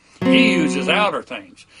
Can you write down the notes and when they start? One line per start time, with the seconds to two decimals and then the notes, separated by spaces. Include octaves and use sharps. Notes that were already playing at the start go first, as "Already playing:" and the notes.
0.21 F#3 C4